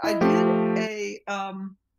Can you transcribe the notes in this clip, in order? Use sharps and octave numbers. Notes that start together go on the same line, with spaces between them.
E4 D#5
F3 A3 G4